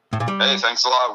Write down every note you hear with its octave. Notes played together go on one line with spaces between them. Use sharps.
A2
A#2
G3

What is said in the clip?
Hey, thanks a lot.